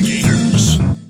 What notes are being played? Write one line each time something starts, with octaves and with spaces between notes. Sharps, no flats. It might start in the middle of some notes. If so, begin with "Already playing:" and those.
F1 A2 D3 E3
A#3
A2 D3 G3
D#2 D#3 F#3 A#3
C2 F#2 A#2 E3